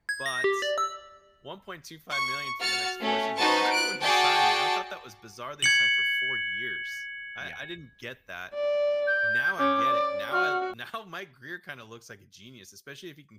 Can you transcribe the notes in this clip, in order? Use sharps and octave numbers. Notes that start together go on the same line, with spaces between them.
G#6
A#6
G4
D5
E6
C#6
F#4 F6 A6 C#7
A3 C#4
D#4 F#4 B4 C5 A5 C#6
F#6 D7
F#4 G#4 D5 G5 A5
G#6 C#7 F#7
D5
G6
C#4 D6
D5
F#4 F6